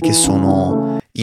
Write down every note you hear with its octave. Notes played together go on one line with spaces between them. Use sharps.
E3
C#3
C#3
A3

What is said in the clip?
che sono i